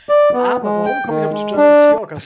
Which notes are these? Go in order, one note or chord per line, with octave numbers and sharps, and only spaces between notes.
D5
B3
G#3
G5
D#3
G#3
D4